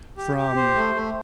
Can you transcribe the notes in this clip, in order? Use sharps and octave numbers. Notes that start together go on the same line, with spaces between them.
G4
G4
C5
A3
A3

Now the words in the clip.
from